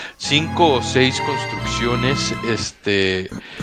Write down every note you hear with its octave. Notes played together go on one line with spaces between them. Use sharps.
F#2 A2 C3 E3 G#5
A#2 D3 G4 A#5 C7
B1 A2 E4 C6 E6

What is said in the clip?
cinco o seis construcciones. Este,